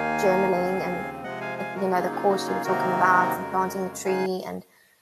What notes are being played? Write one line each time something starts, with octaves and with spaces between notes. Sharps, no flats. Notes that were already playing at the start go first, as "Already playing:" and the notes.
Already playing: D#2 D#3 A#3 D#4 F5 G#5
D#2 C#3 F3 C4
C3 F3 G#3 D#5 F#5
F5 G#5
F5 G#5
F#4 A#4
C#3 F#3 A#3 D#4 F4 G#4
F4
F#4
F4 G#4
C3 D#3 F#3 A#3 D#4 F#4 A#4
F2 C#3 G#3
C#3 F3 G#3 D#4 F5 G#5